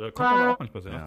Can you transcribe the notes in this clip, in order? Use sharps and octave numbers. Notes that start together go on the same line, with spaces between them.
B3